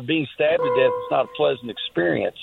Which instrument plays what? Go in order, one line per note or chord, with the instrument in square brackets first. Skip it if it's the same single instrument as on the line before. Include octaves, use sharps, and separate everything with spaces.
[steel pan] B4 C6